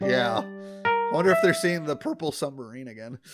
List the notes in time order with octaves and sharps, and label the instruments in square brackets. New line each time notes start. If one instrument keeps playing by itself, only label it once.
[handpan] G3 G4 D5
[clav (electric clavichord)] A#4
E5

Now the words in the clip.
Yeah. I wonder if they're seeing the purple submarine again.